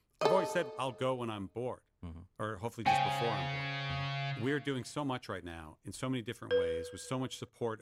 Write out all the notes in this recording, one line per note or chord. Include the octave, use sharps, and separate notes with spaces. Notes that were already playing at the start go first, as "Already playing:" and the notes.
A4 D#5
C#3 C5 G5 G#5
B4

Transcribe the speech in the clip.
I've always said I'll go when I'm bored, or hopefully just before I'm bored. We're doing so much right now in so many different ways with so much support